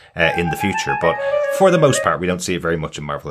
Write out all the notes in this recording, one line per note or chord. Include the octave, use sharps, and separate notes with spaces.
G#5
G5
G5
G#5
A5
G#5
D#5
C#5
D5
C#5
C5
C#5
C#5
D#5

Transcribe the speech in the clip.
uh, in the future. But for the most part, we don't see it very much in Marvel.